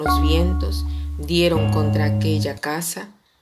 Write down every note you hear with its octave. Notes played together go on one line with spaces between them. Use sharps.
D2 C#6
G#2 C#5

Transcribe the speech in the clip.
los vientos, dieron contra aquella casa